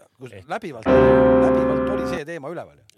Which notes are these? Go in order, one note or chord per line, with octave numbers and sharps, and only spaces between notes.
D2 C3 G3 C4